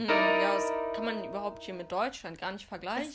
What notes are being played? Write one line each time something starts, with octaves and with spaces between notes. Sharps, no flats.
D#4 E4 A#4 D5 A#5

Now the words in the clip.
Mm, ja, es kann man überhaupt hier mit Deutschland gar nicht vergleichen.